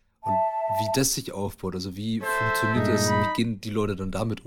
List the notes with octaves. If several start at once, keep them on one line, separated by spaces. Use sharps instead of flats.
E5 A5
A4 C5 E5
G2 A#2 G#3 D#4
B5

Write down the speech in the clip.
Und wie das sich aufbaut, also wie funktioniert das, wie gehen die Leute dann damit